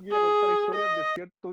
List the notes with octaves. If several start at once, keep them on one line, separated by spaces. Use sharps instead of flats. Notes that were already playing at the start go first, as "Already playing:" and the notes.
G#4
D#5